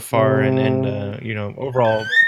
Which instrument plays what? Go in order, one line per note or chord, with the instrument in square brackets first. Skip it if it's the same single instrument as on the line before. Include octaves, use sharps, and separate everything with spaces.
[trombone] C3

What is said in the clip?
far, and and uh, you know overall,